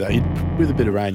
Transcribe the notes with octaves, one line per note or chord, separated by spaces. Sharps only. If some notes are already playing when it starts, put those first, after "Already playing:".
E1 F2 D3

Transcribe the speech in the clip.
though. You'd, with a bit of rain,